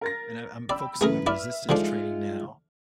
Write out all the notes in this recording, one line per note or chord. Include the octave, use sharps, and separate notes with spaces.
A#4 A6 A#6
D5 G5 B5 E6
F#2 C#3 E3 A3 G#4 A#4 B4
E4 D5 E5 F6
D3 F3 G#3 D4 D#4 F4